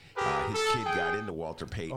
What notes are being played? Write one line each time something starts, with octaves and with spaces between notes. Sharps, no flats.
G4 G#4 A#4 B4
A4
G#4 G5